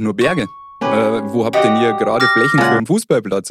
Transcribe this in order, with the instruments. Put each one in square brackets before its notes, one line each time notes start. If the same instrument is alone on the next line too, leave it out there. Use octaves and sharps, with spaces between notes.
[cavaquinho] C#6
[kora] C#4 G4 B4
[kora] F#4 D5 G5 [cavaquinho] G4 D#5
[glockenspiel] D6 F6 A#6
[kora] A#2 C#3 G#3 [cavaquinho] F#5 A5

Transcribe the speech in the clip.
nur Berge. Äh, wo habt denn ihr gerade Flächen für einen Fußballplatz?